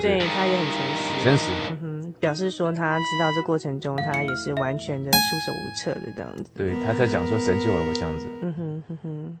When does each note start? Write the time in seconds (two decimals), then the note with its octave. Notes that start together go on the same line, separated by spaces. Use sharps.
0.20 G2 D#3
2.90 B5
3.98 F5
4.14 C#7
4.28 F6
4.57 E5
5.13 G#5
6.68 B3 A#4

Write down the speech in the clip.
对，他也很诚实。诚实。嗯哼，表示说他知道这过程中他也是完全的束手无策的这样子。对，他在讲说神救了我这样子。嗯哼哼哼。